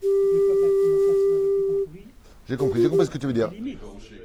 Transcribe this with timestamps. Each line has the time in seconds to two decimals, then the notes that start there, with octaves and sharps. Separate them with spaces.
0.03 G4
2.59 G4
2.75 F4
2.92 G4